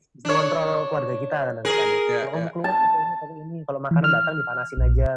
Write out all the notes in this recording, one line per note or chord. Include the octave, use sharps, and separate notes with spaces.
D4 C#5
G#4 A#4
A5
E3
F6
A#1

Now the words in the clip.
bisa ngontrol keluarga kita kan anggapannya. Ya, Kalau kamu ya, keluar pakai ini, pakai ini. Kalau makanan datang dipanasin aja.